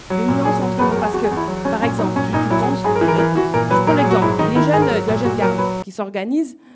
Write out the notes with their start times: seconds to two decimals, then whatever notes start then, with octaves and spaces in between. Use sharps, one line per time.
0.10 F#3
0.28 A#2
0.45 F#3 G#4
0.62 F#3
0.79 E2 B4
0.91 A#4
0.96 E2
1.02 G#4
1.13 E2 F#4
1.24 G#4
1.31 E2
1.37 E4
1.48 F#3
1.65 F#3 C#4
1.82 A#2 C#4
1.99 F#3 D#4
2.16 A#2 C#4
2.33 A#2 D#4
2.50 F#3 E4
2.62 G#4
2.68 F#3
2.84 G#2 G#4
2.96 A#4
3.01 E3
3.08 A#4
3.18 E3 A#4
3.35 E3 F#4
3.53 A#2 A#4
3.70 F#3 B4
3.87 A#2 A#4
3.99 G#4
4.04 F#3
4.10 F#4
4.22 G#2 E4
4.39 D#3 D#4
4.55 D#3 E4
4.73 G#2 G#4
4.82 A#4
4.90 F#3
5.08 A#2
5.24 A#2 F#4
5.42 F#3 A#4
5.58 F#3 B4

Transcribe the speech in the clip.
nuances entre nous. Parce que, par exemple. Tu, penses que. Oui, enfin, vas-y. Je prends l'exemple. Les jeunes de la jeune garde qui s'organisent,